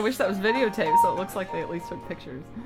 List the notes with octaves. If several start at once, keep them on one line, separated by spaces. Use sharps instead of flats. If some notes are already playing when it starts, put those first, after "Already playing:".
Already playing: F3
C3 F4 F5
A#5
A#3 G4 G5
F3 A#4 A#5
F3 G4 G5
A#3
A#3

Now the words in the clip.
wish that was videotaped, so it looks like they at least took pictures.